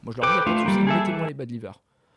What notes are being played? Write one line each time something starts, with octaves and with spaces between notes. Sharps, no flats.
A4 B4 C5 G5 D6
A3 D4 F4
G3 A#3
G#4 A4 E5
E3